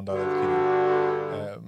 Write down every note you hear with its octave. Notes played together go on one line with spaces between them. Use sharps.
G2 D3 F#4